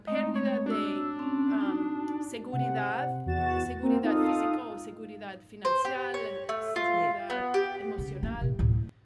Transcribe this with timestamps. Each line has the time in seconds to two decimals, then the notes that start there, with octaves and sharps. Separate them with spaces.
0.07 G#3 A3 C4 D#4
0.35 C#5
0.66 D4 F#4 E6
1.19 C4 C#4
1.61 D#4 F#4
2.52 C3 F#5
3.26 E2 F#4 A6 E7
3.83 A#3 C4 A#4
4.03 D#4 F4 A4 F5 D#6
5.65 C5
5.85 G4
6.14 C#5
6.49 A3
6.76 F4
7.30 B3
7.54 G4
7.98 C#3
8.23 A#3 D4
8.41 A2 C3
8.59 D2 A2